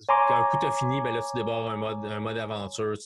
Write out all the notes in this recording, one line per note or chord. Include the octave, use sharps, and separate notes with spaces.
C#5 G#5 A#5 C6 D6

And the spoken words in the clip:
quand un coup t'as fini, ben là, tu débordes un mode, un mode aventure, tu